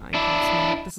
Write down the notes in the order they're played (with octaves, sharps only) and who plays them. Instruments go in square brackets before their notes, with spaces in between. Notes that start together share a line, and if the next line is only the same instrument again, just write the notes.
[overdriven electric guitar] D4 E4